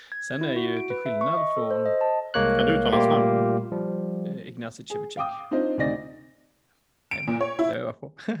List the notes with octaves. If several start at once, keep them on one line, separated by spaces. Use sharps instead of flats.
G#6
E4
F#4
D7
B4
E5
C#6
D#5
A4
C5
D#5
A5
C2 G#3 A#3 C#5 F#6
A#2 G3 A3 A#3 F4 G4
F3 G3
G#4
F5 G5 D6 D#6
C4 D4 D#4 F4 C5
D2 C3 D#4 D5 A#6
D7
A#2
C#5
E4